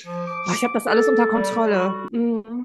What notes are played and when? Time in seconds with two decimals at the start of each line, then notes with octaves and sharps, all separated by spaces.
0.06 F3
0.27 D6
0.87 A4
1.34 G3
1.73 F#4